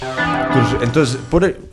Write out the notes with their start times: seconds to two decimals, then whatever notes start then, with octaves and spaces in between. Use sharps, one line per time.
0.02 C3
0.17 E3 B3 D4
0.34 C3
0.49 E3 B3 D4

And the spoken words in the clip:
entonces, por